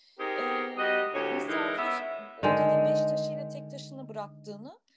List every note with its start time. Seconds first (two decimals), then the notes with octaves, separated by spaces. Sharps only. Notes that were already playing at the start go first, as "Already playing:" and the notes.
0.19 C4 D#4 G4 G#4 A#4
0.77 G3 F#4 D#5
1.14 D2 A2 G4 C#5
1.48 E3 G#3 D#4 E4 A#4
1.77 B3 C#4 E5
2.43 D3 D#3 G#3